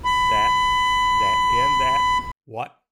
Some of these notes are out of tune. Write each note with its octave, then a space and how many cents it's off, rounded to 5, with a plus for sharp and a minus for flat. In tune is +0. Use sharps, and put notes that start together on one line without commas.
B5 +20